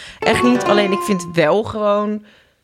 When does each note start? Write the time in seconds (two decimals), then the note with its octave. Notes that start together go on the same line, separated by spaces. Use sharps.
0.22 A4
0.33 F#4
0.44 B3
0.55 G3
0.66 F4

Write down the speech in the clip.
Echt niet. Alleen ik vind wel gewoon,